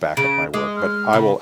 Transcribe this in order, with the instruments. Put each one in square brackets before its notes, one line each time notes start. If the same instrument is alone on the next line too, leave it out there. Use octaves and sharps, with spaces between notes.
[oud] C#3 [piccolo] D7
[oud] G#3 [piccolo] D6
[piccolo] F6
[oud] C#3